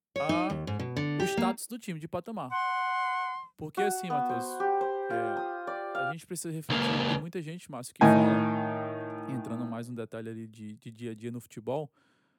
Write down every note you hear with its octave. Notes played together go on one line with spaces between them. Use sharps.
C#5
D#4
D#2
G#2
B2
D3
G4
A#3
F#5 C6
F#4
B3
C5
G4
C5
F4
D#6
D5
F5
C#2 A#3
A2 D#3 D#4 G#5